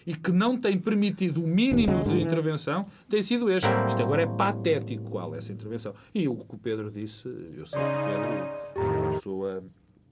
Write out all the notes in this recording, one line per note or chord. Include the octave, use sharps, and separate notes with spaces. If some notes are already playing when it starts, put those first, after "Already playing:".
F1 D#2
D#2 C#3 F#3 G#3
G#2 D3 G3
E3
A2 F#3 G3 A#3 C4 E4
C#3 D#4 D5 C6 D#7
F2 A2 D#3 G4 A#5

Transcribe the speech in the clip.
e que não tem permitido o mínimo de intervenção, tem sido este. Isto agora é patético qual é essa intervenção. E o que o Pedro disse, eu sei que o Pedro é uma pessoa,